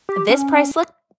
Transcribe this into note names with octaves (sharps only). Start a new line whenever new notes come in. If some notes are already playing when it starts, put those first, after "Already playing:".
G4
C#4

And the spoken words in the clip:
This priceless